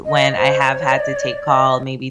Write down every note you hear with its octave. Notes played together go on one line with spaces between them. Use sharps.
D#5
C5
C#5
D#5
D5
C#5
D5
D#5